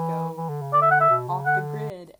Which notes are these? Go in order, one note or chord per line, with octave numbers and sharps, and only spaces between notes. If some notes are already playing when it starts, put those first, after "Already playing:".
Already playing: E3
E3
D3
C#3
D3 D5
E5
F#5
E5
B2
C#3
D3 F#5